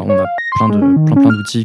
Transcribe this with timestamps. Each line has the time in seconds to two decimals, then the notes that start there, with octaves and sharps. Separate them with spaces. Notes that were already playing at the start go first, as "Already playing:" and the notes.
0.09 C#5
0.25 F5
0.38 A#6
0.52 C6
0.70 G#3
0.82 C#4
0.96 D#3
1.16 C#4
1.30 F6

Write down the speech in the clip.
on a plein de plein plein d'outils